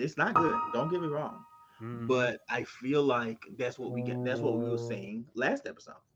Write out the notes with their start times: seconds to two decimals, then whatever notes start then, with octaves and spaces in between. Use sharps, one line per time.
0.36 A#5 D#6
3.88 B2
4.29 A#2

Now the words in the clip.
It's not good. Don't get me wrong. Mm-hmm. But I feel like that's what we get. That's what we were saying last episode.